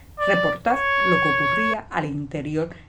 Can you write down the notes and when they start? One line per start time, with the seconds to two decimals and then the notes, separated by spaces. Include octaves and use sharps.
0.19 D5
0.65 C#5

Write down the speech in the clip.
reportar lo que ocurría al interior